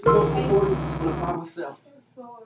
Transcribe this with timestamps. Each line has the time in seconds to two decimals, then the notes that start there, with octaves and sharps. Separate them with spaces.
0.06 C2 D3 E3 A#4 C6 E6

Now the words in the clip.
the most Thank important? you, When I'm by myself.